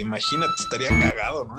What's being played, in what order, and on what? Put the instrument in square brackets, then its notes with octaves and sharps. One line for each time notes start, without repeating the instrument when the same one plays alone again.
[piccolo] E6
[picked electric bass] D#2 A2 [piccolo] C#7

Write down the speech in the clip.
Imagínate, estaría cagado, ¿no?